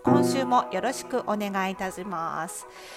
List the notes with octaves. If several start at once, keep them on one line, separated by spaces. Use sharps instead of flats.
B2 F3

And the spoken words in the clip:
今週もよろしくお願いいたします。